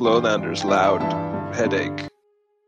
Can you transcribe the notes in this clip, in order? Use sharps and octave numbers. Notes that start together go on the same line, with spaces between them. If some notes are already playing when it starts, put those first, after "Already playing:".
G2 E3 G3 G5 C6
G2 E3 G3
G5
G2 E3 G3 E5 A5
E5 A5
G2 E3 G3 E5 A5
G2 D3 G3
G2 D3 G3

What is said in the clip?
lowlanders loud headache.